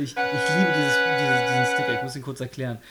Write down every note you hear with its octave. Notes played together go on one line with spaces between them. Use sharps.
C#4 B4 F#5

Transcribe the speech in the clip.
Ich, ich liebe dieses, dieses, diesen Sticker. Ich muss ihn kurz erklären.